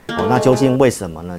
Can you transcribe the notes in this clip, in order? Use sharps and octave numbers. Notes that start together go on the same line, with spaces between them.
A#3
A3
G#3
A3